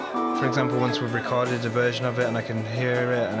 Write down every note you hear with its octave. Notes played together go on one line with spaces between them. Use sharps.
B3 E4 A4 D6
D4 A4
G#6